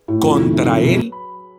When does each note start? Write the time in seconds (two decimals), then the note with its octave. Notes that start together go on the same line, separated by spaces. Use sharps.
0.08 A2
0.23 F2
0.37 D#3
0.52 C3
0.67 F2
0.81 B2